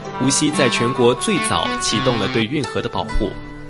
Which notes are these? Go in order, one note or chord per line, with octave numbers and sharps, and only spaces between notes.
G3
G3 A3
A3
B3
F#4
A3
B3
C3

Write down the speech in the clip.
无锡在全国最早启动了对运河的保护。